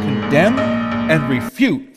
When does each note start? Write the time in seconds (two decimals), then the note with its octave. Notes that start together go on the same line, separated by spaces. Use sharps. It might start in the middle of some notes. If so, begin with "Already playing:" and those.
Already playing: F1 G#2
0.22 A#1
0.57 A#1 D#5
0.92 A#1